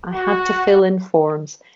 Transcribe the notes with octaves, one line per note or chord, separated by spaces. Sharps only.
F#4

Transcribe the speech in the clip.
I had to fill in forms